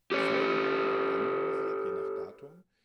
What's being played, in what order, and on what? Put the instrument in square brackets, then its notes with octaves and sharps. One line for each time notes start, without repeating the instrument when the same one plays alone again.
[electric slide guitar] G4 A4 C#5